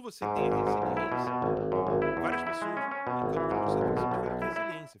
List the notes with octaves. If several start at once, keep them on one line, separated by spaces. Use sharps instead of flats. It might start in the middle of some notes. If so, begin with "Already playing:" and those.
G#2
G#1
G#2
G#2
B1
E4
B2
B2
G#1
G#1
F#2
G#1
E4
E2
E4
E4
G#3
C#4
C#4
B2
G#1
E3
G#2
G#1
B1
B2
B1
B1
E4
E4